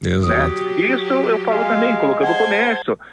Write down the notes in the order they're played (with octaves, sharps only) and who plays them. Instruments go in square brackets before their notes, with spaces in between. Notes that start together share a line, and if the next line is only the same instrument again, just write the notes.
[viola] F#3 G4 [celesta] D#6
[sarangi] G#3 [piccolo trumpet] F5
[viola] C5 [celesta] F#5 A5 [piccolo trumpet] G#6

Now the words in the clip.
Exato. né? Isso eu falo também, colocando o comércio.